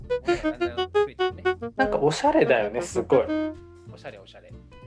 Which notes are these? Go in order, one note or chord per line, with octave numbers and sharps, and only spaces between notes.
B4
F4
D#4
F4
F#4
G#4
F#4
F#4
A#3
G#3
A#3
G#3
F3
F#3
C#4
D#4